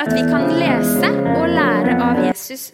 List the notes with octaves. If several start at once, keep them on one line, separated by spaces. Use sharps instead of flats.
E2 A3
C#3 F3
E2 G#3
C#3 F3
F2 A#3
D3 F#3
F2 B3
D3 F#3